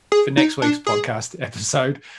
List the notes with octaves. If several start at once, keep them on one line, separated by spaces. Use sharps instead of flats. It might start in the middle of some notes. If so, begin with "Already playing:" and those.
G#4
D#4
D4
G#4